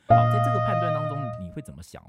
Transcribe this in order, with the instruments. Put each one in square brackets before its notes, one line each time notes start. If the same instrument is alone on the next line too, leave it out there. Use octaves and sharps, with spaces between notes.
[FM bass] A#2 [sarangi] D#5 [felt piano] F5